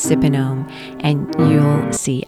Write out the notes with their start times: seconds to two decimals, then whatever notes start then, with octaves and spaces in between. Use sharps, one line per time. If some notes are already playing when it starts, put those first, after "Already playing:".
0.04 C3 D#3
1.29 D#3
1.39 A#2 D3
1.73 G3 A#3